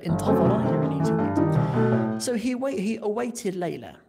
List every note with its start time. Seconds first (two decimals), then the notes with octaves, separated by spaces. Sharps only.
0.09 G1
0.27 F#2 F#3 A3 C4
0.45 C2
0.64 C3 D#3 A3 C4
0.82 F#2
1.00 E3 A3
1.19 G2
1.37 D#3 G3 D#4
1.55 C2
1.74 B2 A3
1.92 A2